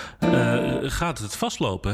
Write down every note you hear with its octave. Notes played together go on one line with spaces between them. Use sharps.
F3 A#3 D4 E4